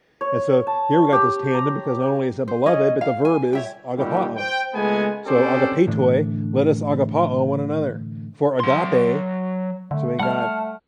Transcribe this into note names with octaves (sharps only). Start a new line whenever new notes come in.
C#5
A5
G4
A#5
C5
C#4 G#4 D#5
F5
G#5
C#5 E5 G5
A#2 D#3 G3 E4 F#4 G4
C5 G5
C#2 G#3 A3 B3 G#5
C4 C#4 G4 A4 C5 D5
A2 D3 E3 D4
F#3 C6
D3 A3
G3 A3 F#5 A5 F6